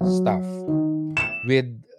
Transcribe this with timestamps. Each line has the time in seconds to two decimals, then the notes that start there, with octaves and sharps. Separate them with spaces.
0.01 F#3
0.68 D#3
1.17 E7